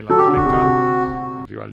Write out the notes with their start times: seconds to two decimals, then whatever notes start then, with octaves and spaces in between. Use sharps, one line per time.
0.10 F#3 A4
0.18 G4
0.28 D3
0.37 F#4
0.46 C3
0.64 C3